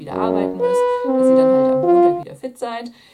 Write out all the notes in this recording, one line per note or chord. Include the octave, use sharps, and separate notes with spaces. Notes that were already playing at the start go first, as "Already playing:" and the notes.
F#2
B4
C4
F4